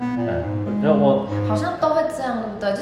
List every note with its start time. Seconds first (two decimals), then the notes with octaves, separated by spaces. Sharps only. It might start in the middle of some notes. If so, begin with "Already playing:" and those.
0.01 B3
0.17 A#2
0.42 G#2
0.66 G#3
1.28 G#2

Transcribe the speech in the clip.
嗯，我我好像都会这样，对不对？